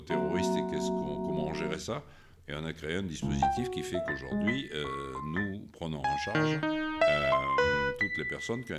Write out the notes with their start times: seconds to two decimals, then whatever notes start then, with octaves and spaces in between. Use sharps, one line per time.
0.10 F#3 A#3 C4 F#4 E5 A#5
3.22 C#2
3.42 G5
3.57 F#4
3.94 E5
4.08 A6
4.31 G#3
4.47 B6
4.84 C#6
5.15 C6
5.36 A6
6.04 G#5
6.35 D#3
6.63 D#4
7.01 E5
7.32 C6
7.58 B4
8.01 B6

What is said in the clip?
terroriste et comment on gérait ça. Et on a créé un dispositif qui fait qu'aujourd'hui, nous prenons en charge toutes les personnes qui ont